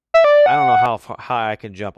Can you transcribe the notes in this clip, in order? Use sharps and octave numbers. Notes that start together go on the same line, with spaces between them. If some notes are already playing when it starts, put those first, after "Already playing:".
E5
D5
F#5